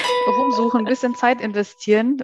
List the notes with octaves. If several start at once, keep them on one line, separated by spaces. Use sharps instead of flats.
B4 A#5 B5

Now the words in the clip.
rumsuchen, ein bisschen Zeit investieren.